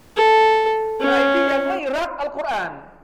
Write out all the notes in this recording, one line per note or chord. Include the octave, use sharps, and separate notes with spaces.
A4
C#4